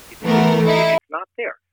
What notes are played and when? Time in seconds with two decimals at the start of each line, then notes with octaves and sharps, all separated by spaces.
0.23 E3 A3 B3 A#4
0.66 D#4 E4